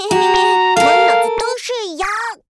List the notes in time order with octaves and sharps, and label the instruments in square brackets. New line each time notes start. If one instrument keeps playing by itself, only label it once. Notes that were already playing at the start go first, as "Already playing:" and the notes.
[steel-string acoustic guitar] F#4 [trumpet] A#5
[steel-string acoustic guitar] A4 A#4 [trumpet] F5